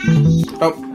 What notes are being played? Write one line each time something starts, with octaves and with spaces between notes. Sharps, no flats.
E3
D3
E3